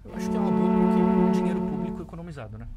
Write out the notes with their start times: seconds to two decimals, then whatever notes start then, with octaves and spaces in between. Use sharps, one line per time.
0.13 F#3 A3